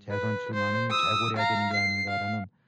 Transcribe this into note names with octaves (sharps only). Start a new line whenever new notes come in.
B4
C5
D#6 E6
F5 A#5
C7
F5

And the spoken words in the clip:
재선 출마는 좀 재고려해야 되는 게 아닌가라는